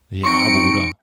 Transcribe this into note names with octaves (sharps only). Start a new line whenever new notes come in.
F3 C4 D#4 C6 C#6 A#6 C#7 D7